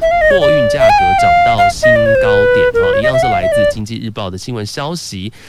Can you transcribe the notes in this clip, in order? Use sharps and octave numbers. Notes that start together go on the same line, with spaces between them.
E5
F5
D#5
C#5
D5
E5
G#5
G5
F5
F5
D#5
D5
C#5
C5
B4
A#4
B4
C#5
D#5
E5
F#5
F5
E5
D5